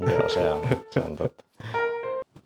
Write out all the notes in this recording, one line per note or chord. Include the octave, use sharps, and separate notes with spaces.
A4
A#4
A4
A#4
C5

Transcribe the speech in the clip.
joo, se on, se on totta.